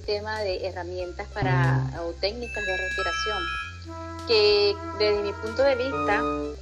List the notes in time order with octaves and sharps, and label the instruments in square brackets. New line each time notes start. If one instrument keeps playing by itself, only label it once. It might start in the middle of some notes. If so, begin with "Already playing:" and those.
[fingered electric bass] C3
[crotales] E7
G#6
D7
G#6
E6
D7
F6
D#7
[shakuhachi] E4
[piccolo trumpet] A#4
[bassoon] D3 [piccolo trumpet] D#6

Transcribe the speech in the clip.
tema de herramientas para o técnicas de respiración, que desde mi punto de vista